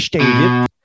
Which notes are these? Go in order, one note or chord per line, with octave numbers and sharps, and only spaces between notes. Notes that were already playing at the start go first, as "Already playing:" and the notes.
B2